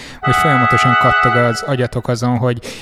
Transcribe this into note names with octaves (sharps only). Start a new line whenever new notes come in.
G#4 E5 F#5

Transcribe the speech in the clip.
Vagy folyamatosan kattog az agyatok azon, hogy